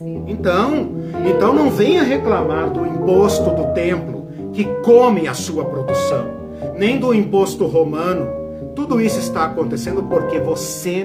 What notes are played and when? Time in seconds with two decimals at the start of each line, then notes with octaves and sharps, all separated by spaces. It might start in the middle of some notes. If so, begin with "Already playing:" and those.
Already playing: E3
0.15 E2
0.39 E2
0.64 C3 F4
0.90 E3
1.14 E3 F4
1.25 B4
1.34 G2 A#4
1.45 A4
1.54 G#4
1.64 E3 G4
1.89 G2 G#4
2.14 E2 A4
2.27 A#4
2.38 E2 B4
2.52 G4
2.63 C#3 F#4
2.77 F4
2.89 E3 F4
3.01 A4
3.14 E2 A#4
3.24 E5
3.31 D#5
3.39 E2
3.47 D#5
3.57 E5
3.63 C#3 D#5
3.88 E3
4.14 D3
4.38 G2
4.64 D3 B4
4.89 G2
5.13 D#3
5.38 F#2
5.63 D#3 C5
5.88 F#2 C#5
6.12 D#2 D5
6.38 D#2
6.62 C#3 D5
6.87 E3
7.13 D3
7.38 D#2
7.62 D3
7.86 D#2
8.11 D#2 C#5
8.37 D#2
8.61 C#3
8.87 E3
9.06 C#5
9.11 A#2 C5
9.36 C2
9.61 A#2
9.86 C2
10.11 D#3 C5
10.24 B4
10.36 G2 C5
10.60 D#3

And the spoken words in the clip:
então, então não venha reclamar do imposto do templo que come a sua produção, nem do imposto romano. Tudo isso está acontecendo porque você